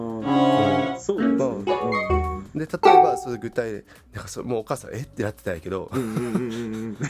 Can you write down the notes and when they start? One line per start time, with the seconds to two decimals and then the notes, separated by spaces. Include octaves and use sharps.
0.24 C#3 F3 G3 C#4 D4 E4 F#5
1.18 A3 A#3 C#4
1.67 F#4 G#4 B4 C#5 D5
1.92 D#5 C#6 C7
2.09 D#2 F#4 C#6
2.83 F#4 G4 A4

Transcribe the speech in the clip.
うん、そうですね、まあうんうんで例えばそういう具体なんかそもうお母さんえ？ってなってたんやけどうんうんうんうんうん。